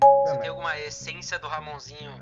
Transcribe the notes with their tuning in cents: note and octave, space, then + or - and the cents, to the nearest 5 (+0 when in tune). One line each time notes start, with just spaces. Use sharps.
C#5 +0 G#5 +0